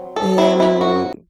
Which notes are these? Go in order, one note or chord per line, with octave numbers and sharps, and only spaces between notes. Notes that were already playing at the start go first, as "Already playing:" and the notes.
Already playing: F#3 C4
A4
F#3 C4 E4
E4
F#4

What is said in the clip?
em,